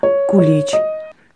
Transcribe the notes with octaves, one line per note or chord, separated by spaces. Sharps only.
C#5
C#5
D#5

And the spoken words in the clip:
кулич.